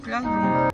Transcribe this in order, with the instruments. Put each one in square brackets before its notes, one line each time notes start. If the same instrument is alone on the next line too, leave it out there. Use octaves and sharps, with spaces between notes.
[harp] A#2 [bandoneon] D#4
[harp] C3
[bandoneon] G3